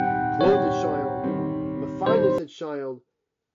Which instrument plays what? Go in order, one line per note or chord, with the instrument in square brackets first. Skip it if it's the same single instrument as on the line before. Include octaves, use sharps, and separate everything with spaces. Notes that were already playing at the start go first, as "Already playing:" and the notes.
Already playing: [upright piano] D#3 G3 C4 [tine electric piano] F#5 G5
[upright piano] D#3 G3 C4 [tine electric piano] C#5
[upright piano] D#3 G3 C4
[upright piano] D#3 G3 C4 [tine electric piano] C5